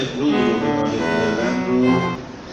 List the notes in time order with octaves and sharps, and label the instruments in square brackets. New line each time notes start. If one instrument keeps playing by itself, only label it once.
[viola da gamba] G#3 B3
D3
E2 B4
F#3
F2 B2 C5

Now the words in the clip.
رود رو به ماهدی دادن رو